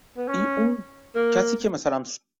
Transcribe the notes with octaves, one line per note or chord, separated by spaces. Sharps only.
B3
C#4
A#3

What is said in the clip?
این اون کسی که مثلا